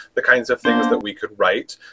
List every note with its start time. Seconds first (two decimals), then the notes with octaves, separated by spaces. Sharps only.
0.65 A#3 B3 D4 C5